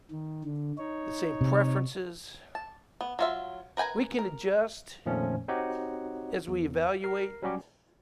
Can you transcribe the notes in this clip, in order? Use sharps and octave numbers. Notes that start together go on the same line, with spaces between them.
D#3
D3
D#4 C#5
C3
A5
B3
F#3 F4 E5
A#4 B4 G5 G#5 A#5
A#4
F2 A#2 D#3 F3 A3 C#4
C4 D#4 F#4 G4 C#5 F#5
E2
A#4 C7
F#3 G3 C#4 F#4 G4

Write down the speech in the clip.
the same preferences. We can adjust as we evaluate